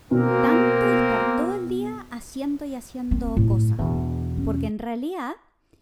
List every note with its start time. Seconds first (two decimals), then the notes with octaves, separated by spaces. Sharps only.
0.11 B2 A#3 C4 A#4
3.11 C4
3.37 A2
3.79 E2 B2 D4
4.37 C#4